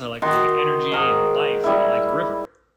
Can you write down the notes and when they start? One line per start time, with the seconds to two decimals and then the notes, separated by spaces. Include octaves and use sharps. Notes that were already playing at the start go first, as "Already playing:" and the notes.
0.22 D#3 F#4 C6
0.92 G#2 A#4
1.64 G3 E4